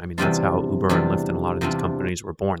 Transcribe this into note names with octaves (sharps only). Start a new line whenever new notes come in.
E2 C3 G3 D4 F4
E2 C3 G3 D4 F4
E2 C3 G3 D4 F4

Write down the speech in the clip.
I mean, that's how Uber and Lyft and a lot of these companies were born.